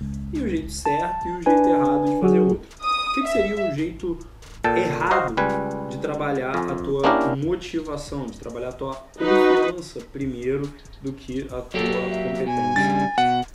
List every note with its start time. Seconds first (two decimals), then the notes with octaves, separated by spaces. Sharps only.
0.01 C#2
0.86 A5
1.46 D4 B4 G#5
2.22 F#3 F#4 G#4
2.83 D#6
3.24 E5
4.64 A#2 A4 G5 A5
5.11 F#4 C5 D#5 F5
5.37 C#2 G3 B4 G#5
6.54 F2
7.04 A#3 C#4 D4 E4 G4 A#4
9.21 D#4 F#4 B4
11.74 F#3 A#3 G4 A4
12.11 E5
12.46 B2 G#5
12.76 G2 C#3 G3 A6
13.18 B2 F#5